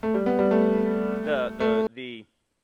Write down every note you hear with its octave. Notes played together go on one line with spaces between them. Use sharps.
A3
G3
B3
G3
A3
A3